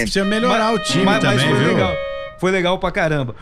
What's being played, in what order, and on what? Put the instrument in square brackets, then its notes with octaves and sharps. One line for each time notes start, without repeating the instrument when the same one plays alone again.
[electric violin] D#5
[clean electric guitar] C3 C#4
G#2 B2 D#3
C#5